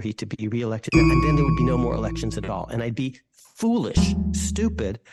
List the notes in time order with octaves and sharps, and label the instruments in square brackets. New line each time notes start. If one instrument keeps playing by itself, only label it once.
[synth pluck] A#1 D#3 E3 C#6 D7 D#7
[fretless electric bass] D#2 F3 G3 G#3